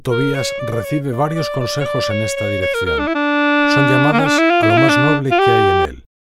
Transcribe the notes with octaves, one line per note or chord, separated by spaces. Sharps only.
A#4
C#5
D5
D5
C#5
D5
D5
D5
C#5
D5
C#5
C#5
C#5
A#4
A#4
D4
E4
D4
A#3
C#4
D4
E4
F4
E4
F4
E4
D4
F4
G4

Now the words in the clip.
Tobías recibe varios consejos en esta dirección. Son llamadas a lo más noble que hay en él.